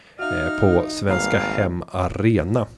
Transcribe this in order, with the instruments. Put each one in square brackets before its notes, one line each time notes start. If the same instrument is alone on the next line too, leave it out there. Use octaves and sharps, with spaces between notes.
[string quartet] D#4 [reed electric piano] F#4 E5 F5 [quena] F6
[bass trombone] G#1 [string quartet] G3 [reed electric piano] A#3 B4 A#5 [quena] F5